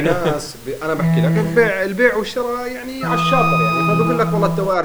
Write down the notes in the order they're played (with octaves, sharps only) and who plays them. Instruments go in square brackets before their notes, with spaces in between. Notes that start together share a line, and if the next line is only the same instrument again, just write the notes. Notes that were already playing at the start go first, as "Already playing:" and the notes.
[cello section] E3
[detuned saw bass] E3 [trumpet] D#6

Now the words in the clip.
ناس ب... أنا بحكي لك البيع البيع والشراء يعني على الشاطر يعني. فبقول لك والله التوائر